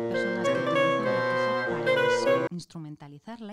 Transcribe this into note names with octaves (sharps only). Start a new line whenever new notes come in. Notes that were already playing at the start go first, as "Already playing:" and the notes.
Already playing: A#2
C5
C3 E3 C#5
C5
D5
C#5
B2 C5
A#2
C5
B4
C3 E3 C#5